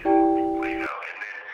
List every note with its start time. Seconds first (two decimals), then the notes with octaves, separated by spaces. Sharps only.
0.05 E4 G4 D5 G5